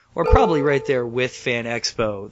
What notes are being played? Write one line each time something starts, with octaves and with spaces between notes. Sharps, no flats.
A4 B4 A5